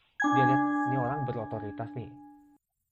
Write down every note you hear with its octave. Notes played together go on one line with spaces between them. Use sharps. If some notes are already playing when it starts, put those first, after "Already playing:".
D4 G#5 G#6